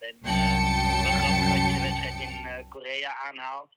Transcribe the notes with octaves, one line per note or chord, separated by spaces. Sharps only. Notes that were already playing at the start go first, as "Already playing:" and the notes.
C2 F#2 G5 A5 C#7